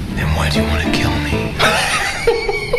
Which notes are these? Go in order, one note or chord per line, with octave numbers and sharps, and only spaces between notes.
G2
D2 C#3 E3 A3 A#4 E5
A#3 D4 E4 G4
D4 B4
A2 E3 D#4 E4 G4 A4